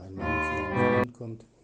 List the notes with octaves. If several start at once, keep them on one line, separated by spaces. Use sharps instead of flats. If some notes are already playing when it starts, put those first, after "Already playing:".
D#2 F4
G#2 B2 G3